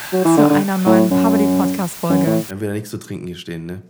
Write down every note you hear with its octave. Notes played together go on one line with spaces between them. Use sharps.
F#3
E3
D3
D3
A2
F#2
F#2
A2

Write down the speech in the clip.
zu einer neuen Poverty Podcast Folge. Wir haben wieder nichts zu trinken hier stehen, ne?